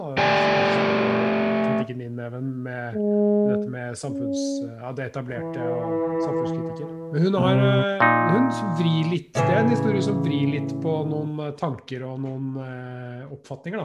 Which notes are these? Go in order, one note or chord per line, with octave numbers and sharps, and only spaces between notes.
A3 G4 D5 G#5
G#3
C#4
E3
C3
A#2 D#4
A2 C#3 E3